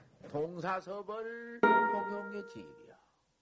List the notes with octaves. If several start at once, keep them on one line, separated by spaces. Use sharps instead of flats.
A#4